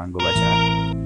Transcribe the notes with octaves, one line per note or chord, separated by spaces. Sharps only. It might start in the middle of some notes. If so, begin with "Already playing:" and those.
A#4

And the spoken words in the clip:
yang gue baca